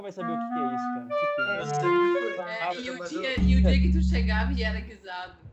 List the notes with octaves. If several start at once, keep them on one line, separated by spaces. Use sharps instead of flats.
A#3
B3
D5
F6
D3
F4
C#5
F3
C#2 F#3